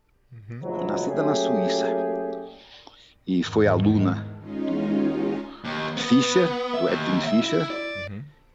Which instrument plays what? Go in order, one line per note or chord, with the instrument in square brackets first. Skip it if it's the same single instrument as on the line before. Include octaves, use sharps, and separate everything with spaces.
[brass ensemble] D2 G#2 B2 F3 F#3
F#3 A3 A#3 C#4 G4 G#4
[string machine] E2 G#2 D#3
G#3 C#4 D#4 F4
[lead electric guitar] D#2
B3
E5
D#2
E5
E4
D5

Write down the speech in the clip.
uhum. nascida na Suíça. E foi aluna do Fischer, do Edwin Fischer, uhum.